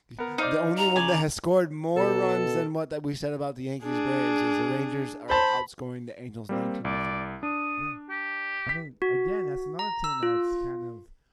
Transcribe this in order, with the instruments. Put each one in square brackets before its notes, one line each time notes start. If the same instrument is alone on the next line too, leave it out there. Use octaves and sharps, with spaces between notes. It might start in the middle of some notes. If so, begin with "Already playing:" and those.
[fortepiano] B3 A#4
[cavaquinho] D#4 F5 [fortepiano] C5 D5
[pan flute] A#5
[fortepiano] C#3 [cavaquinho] D5 G#5
[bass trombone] B2 [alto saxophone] A4
[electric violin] D4 G#4
[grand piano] C5 A5 [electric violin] B5
[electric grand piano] G3 A#3 C4
[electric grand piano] C2 [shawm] D5
[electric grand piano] D4 [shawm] D#6
[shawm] G4
[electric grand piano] B6
[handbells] F#4
A#5
E6
F4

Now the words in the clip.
The only one that has scored more runs than what that we said about the Yankees Braves is the Rangers are outscoring the Angels 19 to 3. Yeah. I mean, again, that's another team that's kind of